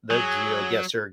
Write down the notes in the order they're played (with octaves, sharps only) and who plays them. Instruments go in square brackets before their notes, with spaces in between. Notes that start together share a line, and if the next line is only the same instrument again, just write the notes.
[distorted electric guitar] F#3 [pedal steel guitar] G#4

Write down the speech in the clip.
the GeoGuessr